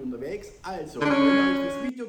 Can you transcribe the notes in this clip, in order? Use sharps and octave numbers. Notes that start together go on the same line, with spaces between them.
D3
D4
C#4